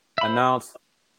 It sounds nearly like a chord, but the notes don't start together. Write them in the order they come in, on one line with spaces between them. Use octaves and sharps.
E5 B5 C5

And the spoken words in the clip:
announce,